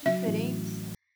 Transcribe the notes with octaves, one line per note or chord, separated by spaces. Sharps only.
F#3 E5
A1